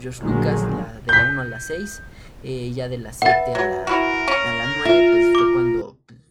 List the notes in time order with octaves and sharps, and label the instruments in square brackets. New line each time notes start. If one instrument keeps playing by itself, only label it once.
[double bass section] A#1 D3 D#3 F#3 G#3 A#3
[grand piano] G6 B6
[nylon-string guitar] B4 E5 [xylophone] F#5 A6
[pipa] F#3
[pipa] E4 F#4 [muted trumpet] A#4
[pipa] C#4
[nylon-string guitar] F4 [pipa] E5
[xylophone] D6